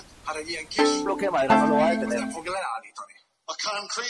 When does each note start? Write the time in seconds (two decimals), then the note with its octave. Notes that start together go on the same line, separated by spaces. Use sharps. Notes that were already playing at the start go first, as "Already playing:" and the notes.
0.79 C4 D4 A4
1.50 A3 C4 E4 F5 A5 G6